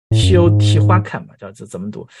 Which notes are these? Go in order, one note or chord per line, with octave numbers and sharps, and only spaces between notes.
A2
F#2
G2
G#2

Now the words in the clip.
T o t 花看吧，叫怎怎么读？